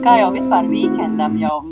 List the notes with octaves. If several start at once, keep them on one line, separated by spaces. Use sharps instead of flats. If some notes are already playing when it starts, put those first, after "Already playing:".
Already playing: C4 E4
G3
G3
C4
A3
D#3
F#4
A3
E3
A2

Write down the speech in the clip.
kā jau vispār weekendam, jau